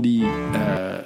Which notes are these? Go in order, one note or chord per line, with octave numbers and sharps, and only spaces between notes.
D2 D3 F3 A4